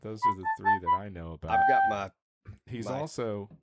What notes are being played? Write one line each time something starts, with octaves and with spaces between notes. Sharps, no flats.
B5
A5
A5
B5
G5